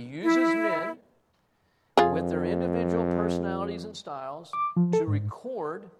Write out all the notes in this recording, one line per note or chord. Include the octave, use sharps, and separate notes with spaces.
E4
F2 F4 G#4
D6
F3
A4
G#2